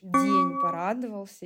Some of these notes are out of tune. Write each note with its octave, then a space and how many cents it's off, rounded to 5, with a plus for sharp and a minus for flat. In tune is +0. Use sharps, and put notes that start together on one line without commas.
C#4 -45 C#6 +45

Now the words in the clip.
день порадовался,